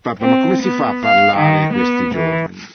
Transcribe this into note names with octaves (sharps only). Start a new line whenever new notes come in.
C4
B3
F5
D#3
B3
E3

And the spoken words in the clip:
Papa, ma come si fa a parlare a questi giovani?